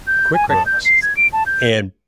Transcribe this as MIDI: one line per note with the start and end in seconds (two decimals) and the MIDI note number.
0.07 0.31 91
0.34 0.45 80
0.50 0.66 81
0.66 0.79 91
0.85 1.00 96
1.03 1.16 92
1.17 1.27 98
1.33 1.44 81
1.46 1.65 91